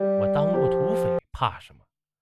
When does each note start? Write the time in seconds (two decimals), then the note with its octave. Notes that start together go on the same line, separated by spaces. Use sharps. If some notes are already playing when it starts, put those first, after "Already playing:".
Already playing: G3 G4
0.54 F3 G4